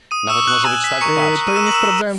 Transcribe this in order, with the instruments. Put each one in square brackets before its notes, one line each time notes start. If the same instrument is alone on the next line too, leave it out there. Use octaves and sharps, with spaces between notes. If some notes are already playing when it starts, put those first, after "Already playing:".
[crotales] D#6 D#7
[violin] C#6 [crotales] E6 E7
[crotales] F#6 F#7
[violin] G#5 [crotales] E6 E7
[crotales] B6
[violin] A#4 [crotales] C#6 C#7
[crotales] B6
D#7
E6 E7
F#7
E6 E7